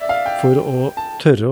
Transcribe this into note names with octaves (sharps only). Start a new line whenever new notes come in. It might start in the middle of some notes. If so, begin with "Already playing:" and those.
Already playing: D5 E5
F5
G5
A5